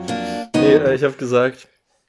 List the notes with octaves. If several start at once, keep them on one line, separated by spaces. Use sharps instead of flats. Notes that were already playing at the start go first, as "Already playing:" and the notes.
Already playing: F2 F#3
A#3 D4
F2 D#3 F#3 B3 D#4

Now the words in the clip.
Nee, äh, ich habe gesagt,